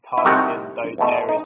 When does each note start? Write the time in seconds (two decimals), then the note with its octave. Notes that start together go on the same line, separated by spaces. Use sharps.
0.18 E4
0.25 C2 C3 D#3 A3 C4 F#4
0.98 E2 B2 A3
1.29 D#4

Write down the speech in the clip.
targeting those areas